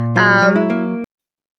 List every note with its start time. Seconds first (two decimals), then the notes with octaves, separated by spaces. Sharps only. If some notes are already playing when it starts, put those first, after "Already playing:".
Already playing: A#2
0.16 F#3 F4
0.42 F#3
0.56 E4
0.70 A#3